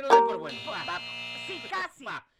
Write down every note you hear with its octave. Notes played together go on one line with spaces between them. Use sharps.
A#3 G4 A#4